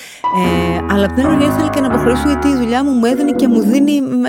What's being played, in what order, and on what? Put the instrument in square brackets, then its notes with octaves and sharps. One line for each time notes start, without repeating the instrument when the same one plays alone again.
[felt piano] B5
E2
G#1
D2
[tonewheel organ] B3 F#4 B4 F5
G#3 A#3 C#4 D4 E4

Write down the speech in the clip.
Ε, αλλά από την άλλη μεριά ήθελα και να προχωρήσω γιατί η δουλειά μου μου έδινε και μου δίνει